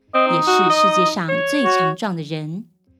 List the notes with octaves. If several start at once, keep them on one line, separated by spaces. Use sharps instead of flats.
C4 D#5
D#4
F#4
D#5
C#5
F#4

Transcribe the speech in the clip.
也是世界上最强壮的人。